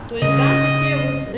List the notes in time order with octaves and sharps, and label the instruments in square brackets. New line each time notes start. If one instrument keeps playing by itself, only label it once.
[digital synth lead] C#3 [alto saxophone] D#5